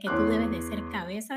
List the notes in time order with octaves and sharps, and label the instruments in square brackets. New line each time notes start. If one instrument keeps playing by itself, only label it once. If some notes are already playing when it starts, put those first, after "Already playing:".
[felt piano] E2 C#5 C6 D6 F#6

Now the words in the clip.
que tú debes de ser cabeza